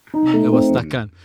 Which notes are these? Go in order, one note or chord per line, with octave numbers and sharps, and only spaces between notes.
D#4
A3
C4